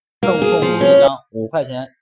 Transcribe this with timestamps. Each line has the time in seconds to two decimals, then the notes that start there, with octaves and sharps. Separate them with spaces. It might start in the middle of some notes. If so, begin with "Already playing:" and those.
0.23 A#3
0.42 G#4
0.62 F3
0.81 C#4